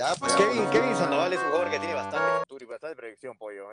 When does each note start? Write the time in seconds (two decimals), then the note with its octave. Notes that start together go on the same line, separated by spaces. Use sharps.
0.22 F#2 B2 C#4 C#6
0.56 C#3 B3 C#4 D#4
1.35 F#4 C5
1.54 G2 D4
2.15 E3 A#4 C#5